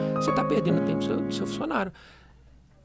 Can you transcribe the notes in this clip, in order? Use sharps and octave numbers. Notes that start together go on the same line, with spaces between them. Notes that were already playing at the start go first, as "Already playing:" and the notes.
Already playing: D#3 G#3 C4 D#5
D#6
C#5 C#6
A#2 G#3 C#4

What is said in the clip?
você está perdendo o tempo do seu, do seu, funcionário.